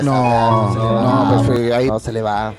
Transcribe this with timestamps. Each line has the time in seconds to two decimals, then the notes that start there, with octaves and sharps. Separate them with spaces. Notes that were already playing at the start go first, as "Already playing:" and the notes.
0.11 F#5
0.24 G#5
0.37 A#5
0.50 A#2 C#6
0.69 A#2
0.89 G#3
1.09 C#4
1.28 A#2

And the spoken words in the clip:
esa No, weá, se le no, va, pues fue ahí- No se le va.